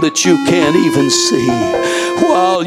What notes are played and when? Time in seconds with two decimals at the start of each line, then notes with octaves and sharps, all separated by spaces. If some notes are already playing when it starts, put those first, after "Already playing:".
Already playing: C#6
0.25 C#4
0.62 E4 C6
1.00 F4
1.49 F5
1.62 E5
1.74 C5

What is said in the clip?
that you can't even see. While